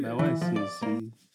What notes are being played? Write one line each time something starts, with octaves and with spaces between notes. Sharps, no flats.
E3
F3
D5
A#3